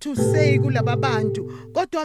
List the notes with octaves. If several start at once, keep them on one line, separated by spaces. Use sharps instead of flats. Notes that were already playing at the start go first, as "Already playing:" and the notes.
A2 C3 B3 G4 A4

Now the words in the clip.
to say kulaba bantu. Kodwa